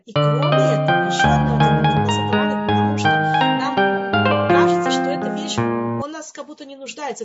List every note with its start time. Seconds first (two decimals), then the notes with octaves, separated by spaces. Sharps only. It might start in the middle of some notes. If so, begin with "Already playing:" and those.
0.16 D3 D5
0.43 D5
0.52 C4 D#5
0.88 F3 G5
1.19 G5
1.24 D2 G#5
1.60 D#3 G#5
1.84 G#5
1.97 G#2
2.09 A#5
2.33 G#3 A#5
2.69 G#2 G#5
3.04 D#3 G5
3.34 G#5
3.41 C4 A#5
3.77 G3 G5
4.13 G#2 F5
4.25 C5
4.31 D5
4.50 F3 F4
4.86 C4
5.22 G#3
5.58 A#2